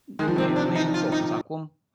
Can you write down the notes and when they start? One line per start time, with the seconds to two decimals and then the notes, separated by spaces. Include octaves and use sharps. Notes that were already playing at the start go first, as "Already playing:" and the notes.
0.19 D#3 G#3
0.28 F3
0.36 C3 D#3 C4
0.56 D4
0.75 D#4
0.94 F4
1.12 D#4